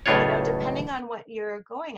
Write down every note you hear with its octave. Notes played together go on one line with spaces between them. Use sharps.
B1 A2 C#3 D4 F4 C#5